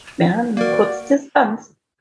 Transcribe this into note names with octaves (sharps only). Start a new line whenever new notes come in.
A#3 F#4 A#4 D5